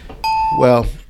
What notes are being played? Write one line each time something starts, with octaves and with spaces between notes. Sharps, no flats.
A5